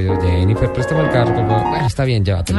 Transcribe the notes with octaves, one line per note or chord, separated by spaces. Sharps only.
F#2 C#3 F#3 A#4
C5
C#5
C#5
F#2 F3 D#5
F#5
G#5
A#5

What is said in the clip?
Yo, Jennifer, préstame el carro, por favor. Bueno, está bien, llévatelo.